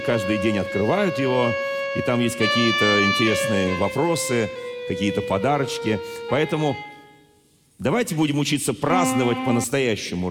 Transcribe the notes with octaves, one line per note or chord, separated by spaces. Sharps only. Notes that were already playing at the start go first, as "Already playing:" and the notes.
Already playing: C#5
C#5
D5
C#5
C5
B4
A#4
G#4
C4
C4